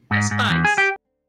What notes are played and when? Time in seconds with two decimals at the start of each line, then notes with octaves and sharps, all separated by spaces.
0.11 G#2
0.31 G#2
0.50 E2
0.65 G#4
0.78 G4